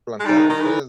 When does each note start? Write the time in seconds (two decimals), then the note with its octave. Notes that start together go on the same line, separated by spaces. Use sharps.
0.20 G#3
0.25 G3 D#4
0.38 D#3
0.50 D#3
0.62 E3